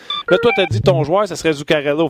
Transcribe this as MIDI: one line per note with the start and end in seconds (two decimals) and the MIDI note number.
0.10 0.21 86
0.28 0.46 70
0.49 0.67 79
0.71 0.81 45
0.84 1.04 49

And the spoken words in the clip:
Là, toi, tu as dit ton joueur, ce serait Zuccarello.